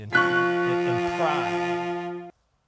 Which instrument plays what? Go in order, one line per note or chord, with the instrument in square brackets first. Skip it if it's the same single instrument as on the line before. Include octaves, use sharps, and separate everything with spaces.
[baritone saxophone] F3 [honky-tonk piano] C#6 F#6 B6